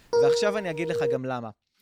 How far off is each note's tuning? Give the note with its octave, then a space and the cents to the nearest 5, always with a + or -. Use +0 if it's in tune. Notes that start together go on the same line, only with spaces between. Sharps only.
A#4 +20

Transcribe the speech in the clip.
ועכשיו אני אגיד לך גם למה.